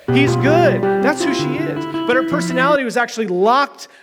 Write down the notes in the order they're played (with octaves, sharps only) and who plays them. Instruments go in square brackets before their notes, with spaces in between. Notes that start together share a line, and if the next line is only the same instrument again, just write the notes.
[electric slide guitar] B2 [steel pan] G4
[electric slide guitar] B2 [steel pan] F4
[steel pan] F4
[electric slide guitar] G3 [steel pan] G4
[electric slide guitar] G3
[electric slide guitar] G3 [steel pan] G4
[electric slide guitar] C4
[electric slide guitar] E4 [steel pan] F4
[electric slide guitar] D3
D3
E4
E4
E4
F3
E4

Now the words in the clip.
He's good. That's who she is. But her personality was actually locked